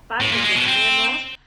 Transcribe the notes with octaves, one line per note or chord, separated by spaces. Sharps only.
A2
A#2
G#3
B2
C4